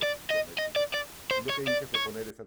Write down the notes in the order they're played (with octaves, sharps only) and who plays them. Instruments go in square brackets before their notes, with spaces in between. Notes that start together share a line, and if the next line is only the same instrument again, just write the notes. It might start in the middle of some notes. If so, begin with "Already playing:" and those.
[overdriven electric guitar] D5
D#5
D#5
D5
D5
C5
C#5
D5
C#5